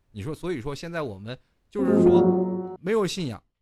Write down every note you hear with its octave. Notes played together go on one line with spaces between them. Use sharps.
C4
G#3
F3
F4
F#3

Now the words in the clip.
你说，所以说现在我们就是说没有信仰，